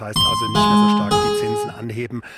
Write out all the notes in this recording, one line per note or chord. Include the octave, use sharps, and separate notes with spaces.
C6
G#3
G#4